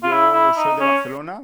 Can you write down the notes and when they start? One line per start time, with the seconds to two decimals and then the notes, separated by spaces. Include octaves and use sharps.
0.03 F4
0.12 E4
0.34 E4
0.57 D#4
0.80 C#4